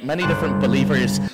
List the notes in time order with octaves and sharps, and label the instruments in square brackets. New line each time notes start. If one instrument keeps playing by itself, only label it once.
[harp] G1 C#2 D5 G5 C6 F#6